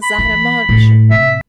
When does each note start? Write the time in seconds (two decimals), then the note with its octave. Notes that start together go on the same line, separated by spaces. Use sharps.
0.03 B5
0.19 E3
0.69 A2
1.10 C3 E5